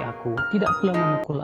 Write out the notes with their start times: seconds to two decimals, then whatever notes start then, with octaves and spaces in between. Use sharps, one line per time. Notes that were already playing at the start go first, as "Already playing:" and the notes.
Already playing: B2 F#3 A#3 C#4 G#4
0.38 F6
0.66 D#6
0.94 F3 G#3 D#4